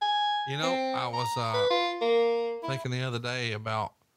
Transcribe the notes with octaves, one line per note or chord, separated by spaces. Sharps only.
G#5
C4
A#5
B4
F4
A#3
E4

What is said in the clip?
You know, I was uh thinking the other day about